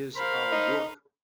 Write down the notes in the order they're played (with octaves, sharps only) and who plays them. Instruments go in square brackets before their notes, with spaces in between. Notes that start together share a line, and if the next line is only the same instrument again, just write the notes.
[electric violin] A#4 F5 [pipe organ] C5 B5
[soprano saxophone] D#4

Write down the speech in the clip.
is our work